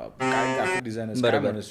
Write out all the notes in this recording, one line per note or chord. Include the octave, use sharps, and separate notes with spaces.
C3
F#3